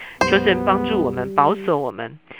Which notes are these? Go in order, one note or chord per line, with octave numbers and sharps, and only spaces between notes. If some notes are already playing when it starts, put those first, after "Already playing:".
B1 F#2 G3 B3 C5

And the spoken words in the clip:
求神帮助我们，保守我们。